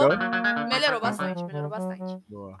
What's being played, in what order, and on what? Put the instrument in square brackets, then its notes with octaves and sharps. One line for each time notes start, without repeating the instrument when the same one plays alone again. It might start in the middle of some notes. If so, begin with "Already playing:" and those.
[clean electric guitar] F3 [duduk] A#3
[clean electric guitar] F#3
F#3
G#3
D3
D3
D#3
[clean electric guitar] B2 [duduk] G#3
[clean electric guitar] D3 [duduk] F#3
[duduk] F3
D3
F#3
F#3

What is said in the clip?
Melhorou? Melhorou? bastante, melhorou bastante. Boa.